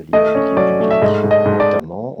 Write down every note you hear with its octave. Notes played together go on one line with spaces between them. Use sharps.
A3 D#5
C#4
F#3 D5
A3
E5
G#2 D#5
G#2
D#5
G#2
D5